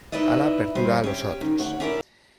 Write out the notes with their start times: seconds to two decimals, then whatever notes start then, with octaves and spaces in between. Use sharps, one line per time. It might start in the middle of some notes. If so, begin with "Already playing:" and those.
0.12 D#4 E4 B4 D5 D#5
0.75 G2 G3 C5 D#5
1.04 C#4 G4
1.41 D#3
1.58 D2 C#5 F#5
1.80 C#4 D4 E4 A#4 C#5 D5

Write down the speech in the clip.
a la apertura a los otros.